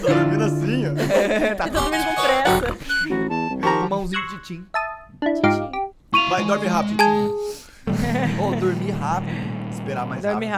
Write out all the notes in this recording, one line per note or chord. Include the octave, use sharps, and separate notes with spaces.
D3 D4 E4 F4 D5
C#4 G4 F#5 C6
F#5 G#5 C6
B4 C#5 D#5
C4
D3 F#3 D#4 G4 F#5
F#6
A1 F#4
E2 A5
C2
D#3 F3 G4 A#5 C#6
C6 C#6 E6 F#6 G#6 A#6
E5 A5 D#6
D4 E4
G#2 D#4 F4 G4 F5 D6
G4
E4 F5 C#6 D#7 F7
G#3
G#4 G#5 A5 G#6
A#2 D#3 G3 A3